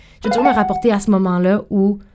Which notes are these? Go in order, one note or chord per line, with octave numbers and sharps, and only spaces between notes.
B4
F5
A5
F#5